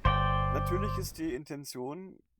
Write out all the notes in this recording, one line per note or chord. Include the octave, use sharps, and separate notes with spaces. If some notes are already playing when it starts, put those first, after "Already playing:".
G1 C5 D5 G5